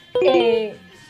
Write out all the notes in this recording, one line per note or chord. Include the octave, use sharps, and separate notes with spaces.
B4
F#4
C5
F4
A#4